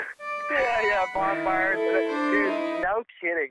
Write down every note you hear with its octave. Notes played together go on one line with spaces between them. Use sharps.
D5
F#5 B5
D#3 E4
E4 A4
D4 C5
D#4 E4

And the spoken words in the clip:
Yeah, yeah, bonfires. And then, dude, no kidding.